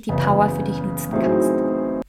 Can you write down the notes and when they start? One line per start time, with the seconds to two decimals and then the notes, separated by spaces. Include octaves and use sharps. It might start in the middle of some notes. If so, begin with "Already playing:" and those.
0.09 F#1 E2 C#3
1.12 A2 F#3 C4 D#4 G#4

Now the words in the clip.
die Power für dich nutzen kannst.